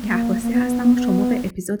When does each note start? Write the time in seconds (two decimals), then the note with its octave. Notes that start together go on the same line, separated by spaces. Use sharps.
0.02 G#3
0.09 A#3
0.43 A#3
0.51 B3
0.95 B3